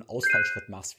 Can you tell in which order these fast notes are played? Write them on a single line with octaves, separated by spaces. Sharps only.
G6 C7 D#7 F#6